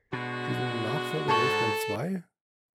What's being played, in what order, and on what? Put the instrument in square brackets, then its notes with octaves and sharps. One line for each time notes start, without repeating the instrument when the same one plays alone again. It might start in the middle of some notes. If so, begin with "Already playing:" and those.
[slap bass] B2 [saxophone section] G#3 D4 F#4
[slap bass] G#2 [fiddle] A4 [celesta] A5 C#6